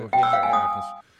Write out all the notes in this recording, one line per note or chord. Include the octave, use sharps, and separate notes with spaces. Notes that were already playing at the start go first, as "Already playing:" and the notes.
G5
E6
F5
G#5
D#6